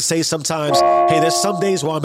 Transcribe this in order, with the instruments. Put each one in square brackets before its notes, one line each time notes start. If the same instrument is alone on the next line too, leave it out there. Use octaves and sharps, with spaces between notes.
[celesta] F4 C#5 D#5 F5 G#5 C#6